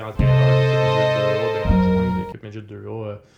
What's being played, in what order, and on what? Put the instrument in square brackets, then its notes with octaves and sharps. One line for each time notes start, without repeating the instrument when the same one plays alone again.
[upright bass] C3 [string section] A4 C5 D#5
[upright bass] F2 F#3 [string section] A#4